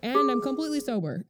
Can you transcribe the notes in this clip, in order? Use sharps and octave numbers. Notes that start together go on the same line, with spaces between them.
G#4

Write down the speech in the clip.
And I'm completely sober.